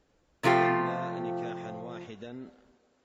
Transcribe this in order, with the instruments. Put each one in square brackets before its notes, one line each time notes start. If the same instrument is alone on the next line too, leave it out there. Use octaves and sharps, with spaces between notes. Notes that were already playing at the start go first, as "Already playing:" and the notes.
[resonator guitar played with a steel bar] C3 F3 A3 F4 G4